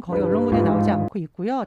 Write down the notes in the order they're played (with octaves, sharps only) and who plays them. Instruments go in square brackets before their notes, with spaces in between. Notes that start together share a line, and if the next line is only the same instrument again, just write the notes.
[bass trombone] G2 [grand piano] B4
[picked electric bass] G#2 [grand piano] F4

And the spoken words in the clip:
거의 음. 언론 보도에 나오지 않고 있고요.